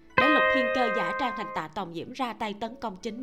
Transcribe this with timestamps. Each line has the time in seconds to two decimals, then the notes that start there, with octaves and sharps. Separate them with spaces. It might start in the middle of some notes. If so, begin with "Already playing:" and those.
0.18 C5 D#5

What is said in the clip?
để lục thiên cơ giả trang thành tạ tòng diễm ra tay tấn công chính